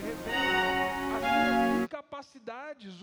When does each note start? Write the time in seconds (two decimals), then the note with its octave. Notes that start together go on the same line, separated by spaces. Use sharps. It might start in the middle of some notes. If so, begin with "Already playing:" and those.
Already playing: F3 C4 D#4
0.30 F#3 C#4 F#5 A#5
1.22 F#3 A#3 C#4 F5 G#5